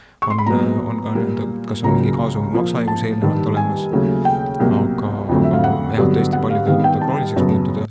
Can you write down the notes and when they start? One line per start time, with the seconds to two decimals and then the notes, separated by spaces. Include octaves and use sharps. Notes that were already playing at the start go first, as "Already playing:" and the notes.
0.22 C#6
0.30 C6
0.38 B5
0.46 A#2 F#3 B3 A#5
1.15 A#2 G3 A#3
1.84 C#2 C#3 F#3 A#3 A#5
2.53 A#2 F3 A#3
2.88 A5
3.22 G2 D#3 G3
3.57 G#5
3.91 D#2 C#3 F#3 A3
4.25 G5
4.60 C2 B2 F#3 A#3
5.29 F2 D3 F#3 A3
5.44 E5
5.53 F5
5.64 F#5
5.98 G2 D3 F#3 B3
6.33 F#5
6.50 F5
6.67 G2 D#3 G3 B3 F5
6.84 G5
7.01 A5
7.36 F#2 C#3 F#3 B3